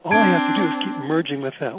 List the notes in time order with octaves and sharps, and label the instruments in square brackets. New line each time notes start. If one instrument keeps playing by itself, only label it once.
[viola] C4 D4 [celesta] A5 G#6 D7